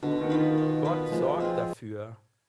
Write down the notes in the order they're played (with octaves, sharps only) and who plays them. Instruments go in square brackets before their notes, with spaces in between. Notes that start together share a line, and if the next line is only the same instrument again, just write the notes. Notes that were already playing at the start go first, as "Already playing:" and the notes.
[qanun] B2 [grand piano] D3
[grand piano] D#3
[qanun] B3 F4 B4
[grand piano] D#3
[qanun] B2
B3 F4 B4
[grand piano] F3 [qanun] G#3
[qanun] C4 F4 G#4